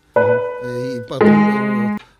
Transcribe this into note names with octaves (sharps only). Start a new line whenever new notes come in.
B4
G#3